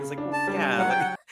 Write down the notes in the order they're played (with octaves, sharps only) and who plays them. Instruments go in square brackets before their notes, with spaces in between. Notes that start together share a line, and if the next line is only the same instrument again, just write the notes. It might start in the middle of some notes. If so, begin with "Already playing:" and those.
Already playing: [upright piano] C#3
D4
[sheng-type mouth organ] A5
[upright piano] G3
[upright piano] F#3 [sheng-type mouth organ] F#5
[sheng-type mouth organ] G5
F#5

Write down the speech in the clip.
It's like, well, yeah, like